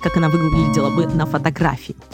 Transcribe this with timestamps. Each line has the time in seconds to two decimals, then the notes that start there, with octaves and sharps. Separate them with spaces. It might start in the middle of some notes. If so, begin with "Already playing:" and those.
0.01 C5 C#6
0.52 A#2 C#3 A3 C#4 D#4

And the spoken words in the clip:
как она выглядела бы на фотографии.